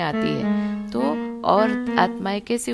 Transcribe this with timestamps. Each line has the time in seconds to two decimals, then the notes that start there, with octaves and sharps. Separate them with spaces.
0.13 A3
0.42 G#3
0.99 A#3
1.57 B3
1.86 A#3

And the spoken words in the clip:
आती है तो और आत्माएँ कैसे